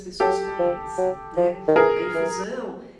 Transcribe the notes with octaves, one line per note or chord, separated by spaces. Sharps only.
F#3 G4 A4
F3
F#3
F3
D#3
E3 G#4 A#4
E3